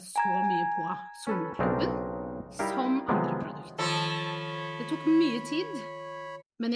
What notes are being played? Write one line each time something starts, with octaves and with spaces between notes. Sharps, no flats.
G#5 A#5 G#6
C#4 A4 B4
B1 C#3 C4 D4 D#4 A#4
G3 D#4 E4 G4 A#4 F5
C3 D#3 F3 F#3 G#3 B3
D#3 F3 F4 A4 C#5 B5